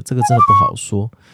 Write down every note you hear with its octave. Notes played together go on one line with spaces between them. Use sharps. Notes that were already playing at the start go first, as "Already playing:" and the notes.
G#5
F5
D6
C#6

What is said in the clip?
这个真的不好说。